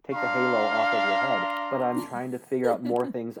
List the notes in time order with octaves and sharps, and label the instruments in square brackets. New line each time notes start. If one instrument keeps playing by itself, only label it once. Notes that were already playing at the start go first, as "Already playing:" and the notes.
[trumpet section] D4 A#5 C6 [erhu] F5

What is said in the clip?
take the halo off of your head." But I'm trying to figure out more things